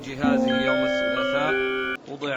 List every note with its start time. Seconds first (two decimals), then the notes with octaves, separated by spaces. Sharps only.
0.24 A#3 C4
0.48 F6 G#6 G7
0.66 D5 F6 C#7
1.17 C#5 D6 F#7 G7
1.48 G4 F#6 D7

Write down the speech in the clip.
جهازه يوم الثلاثاء وضع